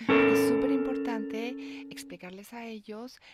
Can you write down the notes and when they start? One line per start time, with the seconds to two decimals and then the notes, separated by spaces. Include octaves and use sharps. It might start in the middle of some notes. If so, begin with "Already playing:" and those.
0.09 C#4 A4 A#4